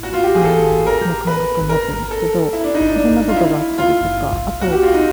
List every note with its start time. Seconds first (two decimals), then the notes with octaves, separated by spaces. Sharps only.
0.03 F#4
0.13 F4
0.24 G4
0.35 G#4
0.45 A4
0.87 A#4
1.27 B4
1.69 A#4
2.11 A4
2.53 E4
2.64 D4
2.75 D#4
2.95 D4
3.28 F4
3.37 E4
3.78 F4
4.61 F#4
4.72 G4
4.83 F4
4.94 D#4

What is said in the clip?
あの感覚になってるんですけどそんなことがあったりとかあと